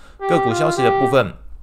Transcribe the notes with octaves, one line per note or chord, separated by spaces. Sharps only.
G4
F4
G4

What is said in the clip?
个股消息的部分。